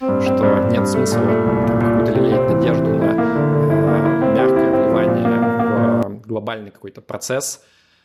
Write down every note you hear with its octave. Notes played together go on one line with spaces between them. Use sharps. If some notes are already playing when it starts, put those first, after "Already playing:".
Already playing: C4
G2
C4
G2
G2
G2
A3
A#2
A3
C2
A#2
A#2
A3
C3
C4
E3
E3
A3
E4
A#3
D3
D3
E4
A#3
E4
C4
G4
E4
C4
F3
A#2
A#3
A#3
A#3
A#2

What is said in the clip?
что нет смысла вот там какую-то лелеять надежду на э, мягкое вливание в глобальный какой-то процесс